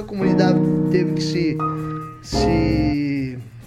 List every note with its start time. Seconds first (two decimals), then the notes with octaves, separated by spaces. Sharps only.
0.21 B2 D#3 F#3 D4
1.60 D#6
2.32 C2 A2 C4 D4 G#4 F5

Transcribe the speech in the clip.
a comunidade teve que se, se